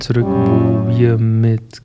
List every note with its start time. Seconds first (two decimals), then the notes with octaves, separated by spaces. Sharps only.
0.21 F#2 G3
0.59 F#3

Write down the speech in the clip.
zurück, wo wir mit